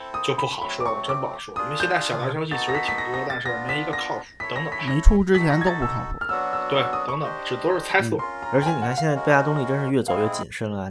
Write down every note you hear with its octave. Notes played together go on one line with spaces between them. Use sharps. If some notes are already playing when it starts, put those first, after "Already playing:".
Already playing: C4 E4 A4 C5
D#6
B5
F#3 A3 C4 B5
D6
C#6
D6
D4 F4 G#4 D#6
G6
B3 D#4 F#4 A4 A6
A#6
B6
B6
A#6
A#6
A6
B3 D4 F4 A#6
B6
A#6
E4 A4 C#5 B6
A#6
B6
A#6
D#4 F#4 A4 B6
A#6
G#6
A6
E6
F6
F#3 B3 D4 F#4 E6
E6
E6
D#6
C#6
D4 G4 C5 D#5
C#4 F4 A#4 C6
A#5
G5
G#5
F#5
F5
G#3 C#4 F#4 A#4
G#3 C4 E4 G#4 F5